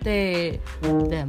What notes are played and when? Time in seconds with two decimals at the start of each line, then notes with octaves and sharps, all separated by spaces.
0.83 D#3